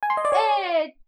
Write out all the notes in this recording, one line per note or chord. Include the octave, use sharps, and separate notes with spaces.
G#5
C6
D#5
D5
C#5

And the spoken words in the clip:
：“哎，